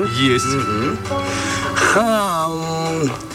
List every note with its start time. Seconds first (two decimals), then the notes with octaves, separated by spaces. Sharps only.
0.02 F#2 A2 G3 E6
1.10 C#4 C#6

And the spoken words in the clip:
Есть. Хам,